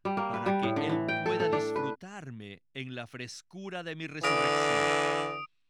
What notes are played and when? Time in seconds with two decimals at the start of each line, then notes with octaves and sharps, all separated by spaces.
0.05 G3
0.17 A#3
0.34 B4
0.46 G3
0.63 A2
0.76 D3
0.89 E3
1.08 G5
1.26 A4
1.40 A4
1.53 D4
1.76 B4
4.24 D3 E3 D#6 D7